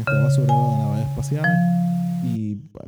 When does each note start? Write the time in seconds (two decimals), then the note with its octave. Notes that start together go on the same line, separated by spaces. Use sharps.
0.07 C#3
0.49 G#5
1.44 F3